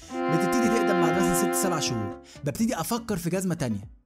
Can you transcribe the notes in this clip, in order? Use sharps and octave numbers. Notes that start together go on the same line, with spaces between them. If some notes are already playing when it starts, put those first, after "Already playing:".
C4 F4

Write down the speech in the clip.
بتبتدي تقدم بعد مثلا ست سبع شهور. ببتدي أفكر في جزمة تانية.